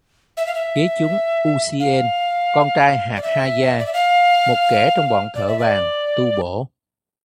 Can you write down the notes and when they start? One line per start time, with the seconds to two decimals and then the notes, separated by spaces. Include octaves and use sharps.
0.37 E5
0.47 F5
0.55 E5
1.80 F5
3.16 D5
3.23 E5
3.79 D5
3.86 E5
3.93 F5
5.35 D5
5.48 E5
5.59 D5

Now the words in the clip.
Kế chúng Ucien, con trai hạt Haya, một kẻ trong bọn thợ vàng, tu bổ.